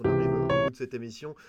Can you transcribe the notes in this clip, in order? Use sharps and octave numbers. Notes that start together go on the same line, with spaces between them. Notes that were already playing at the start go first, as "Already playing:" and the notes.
C#2 C3 E3 G4
C#5